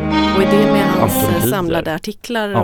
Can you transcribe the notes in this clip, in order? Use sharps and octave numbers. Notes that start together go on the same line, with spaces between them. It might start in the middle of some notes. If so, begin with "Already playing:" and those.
Already playing: D#2 D#3 G#3
D#4
C#4
G#1 G#2 G3 C4